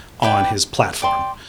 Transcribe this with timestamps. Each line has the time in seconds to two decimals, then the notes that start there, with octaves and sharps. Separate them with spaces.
0.22 E4 B4 D5 G5
1.02 D5 G5 C6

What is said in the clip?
on his platform.